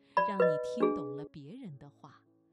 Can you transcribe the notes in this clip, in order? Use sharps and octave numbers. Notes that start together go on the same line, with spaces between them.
D5 B5
B4 D#5
D4 G#4